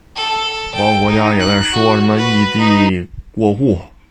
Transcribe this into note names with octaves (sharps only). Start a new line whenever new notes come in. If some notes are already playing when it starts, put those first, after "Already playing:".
A4
G5
D#4
F#6
F#4
B4
D#4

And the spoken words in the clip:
包括国家也在说什么异地过户，